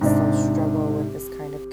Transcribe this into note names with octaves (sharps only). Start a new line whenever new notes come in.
G#2 C3 D4